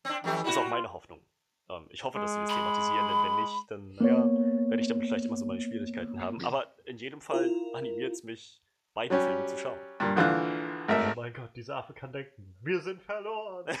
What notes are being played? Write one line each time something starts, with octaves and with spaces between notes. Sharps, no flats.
C4 D4
F2 E3 A3 G4
G3 E4 F#4
F4
G#3
B5
A#3 B3 C#5
E4 F4 A#4
F#3 G3 C#4 G4
G2 A#2
A#1 D3 E3 F4 F#6
G#1 A3 A#4 E5